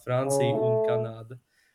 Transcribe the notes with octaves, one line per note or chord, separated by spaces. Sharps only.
C#3
A3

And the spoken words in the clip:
Francija un Kanāda.